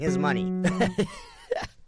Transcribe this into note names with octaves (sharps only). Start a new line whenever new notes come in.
F#3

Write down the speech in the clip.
his money.